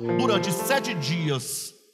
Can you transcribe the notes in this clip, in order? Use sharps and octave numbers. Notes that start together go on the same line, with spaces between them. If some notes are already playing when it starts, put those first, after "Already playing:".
Already playing: A#2
F3
F3
G3
A3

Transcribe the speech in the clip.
durante sete dias